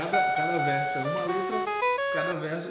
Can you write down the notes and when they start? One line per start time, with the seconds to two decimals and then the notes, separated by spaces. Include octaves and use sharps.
0.13 F#5
0.36 F#5
0.59 F#5
1.05 D5
1.28 F#4
1.51 F#4
1.67 G#4
1.82 B4
1.98 C#5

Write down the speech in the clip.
Cada, cada verso é uma letra, cada verso.